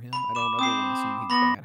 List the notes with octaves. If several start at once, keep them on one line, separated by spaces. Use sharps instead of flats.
B5
D6 E7
C4 D#6 C7
B3 B5 C6 A#6